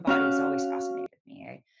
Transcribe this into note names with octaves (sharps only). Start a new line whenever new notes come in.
C#4 F#4 F5